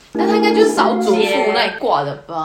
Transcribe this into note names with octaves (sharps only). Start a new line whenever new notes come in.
A3 D4 E4 G4 A#4 G#5
A3 F#4 F5
A4 A5
G6